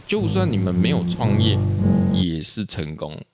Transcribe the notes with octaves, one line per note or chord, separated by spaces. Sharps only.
G#1 G2
F2
G1 B2
F#1 G#3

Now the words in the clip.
就算你们没有创业，也是成功。